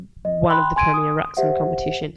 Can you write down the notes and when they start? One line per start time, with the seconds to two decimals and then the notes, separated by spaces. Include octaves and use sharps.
0.25 D#5
0.50 G5 B5 C6 F#6
0.76 G#5 C6 G#6 D7 D#7
0.94 D#6
1.37 G4 C5 E5 F#5